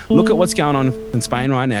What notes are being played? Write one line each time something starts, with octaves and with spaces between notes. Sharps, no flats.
A3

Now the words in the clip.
Look at what's going on in Spain right now.